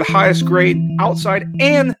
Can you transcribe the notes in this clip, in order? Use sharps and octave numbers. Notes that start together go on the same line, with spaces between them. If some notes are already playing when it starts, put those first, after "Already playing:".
Already playing: A4
E3
E3
C4
E3
E3
E3
E3
E3
E3
E3
C4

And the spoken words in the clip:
the highest grade outside and